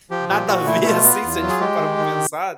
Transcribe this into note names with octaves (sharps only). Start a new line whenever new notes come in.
F3 G4
A#2 G4
A#2 F#4
A3 E4
B2 F4
B3
E2
F#3
G#4
G#3 G4
D#3
D#3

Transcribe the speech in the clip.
nada a ver, assim, se a gente for parar pra pensar.